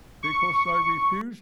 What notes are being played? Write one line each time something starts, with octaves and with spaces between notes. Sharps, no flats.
C#6